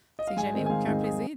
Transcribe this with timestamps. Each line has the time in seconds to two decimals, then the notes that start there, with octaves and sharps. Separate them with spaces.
0.19 D#5
0.27 F5
0.37 G#2 G#5
0.54 D#3 G#3 C4 D#4
0.66 G#5
0.70 G#2 F5
0.86 D#3 G#3 C4 D#4
1.04 G#4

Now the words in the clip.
C'est que j'avais aucun plaisir.